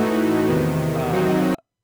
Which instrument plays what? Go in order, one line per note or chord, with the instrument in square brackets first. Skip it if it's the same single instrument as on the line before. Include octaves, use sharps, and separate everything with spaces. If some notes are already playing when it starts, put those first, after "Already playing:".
Already playing: [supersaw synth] A2 E3 A3 D#4 F#4
E2 C3 D#3
D#3 F#3 C4 D#4 F#4